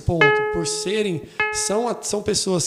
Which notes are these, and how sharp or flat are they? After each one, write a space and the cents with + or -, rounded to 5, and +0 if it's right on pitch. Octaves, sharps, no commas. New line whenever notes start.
G#4 +40
G#4 +45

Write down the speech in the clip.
ponto por serem são são pessoas